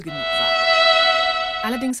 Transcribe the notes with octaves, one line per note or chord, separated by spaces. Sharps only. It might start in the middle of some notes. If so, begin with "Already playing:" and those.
E5 F#5